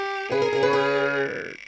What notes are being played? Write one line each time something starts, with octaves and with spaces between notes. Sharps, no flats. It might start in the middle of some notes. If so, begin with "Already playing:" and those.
Already playing: G4
G#4 B4
A#4
A#4
B4
B4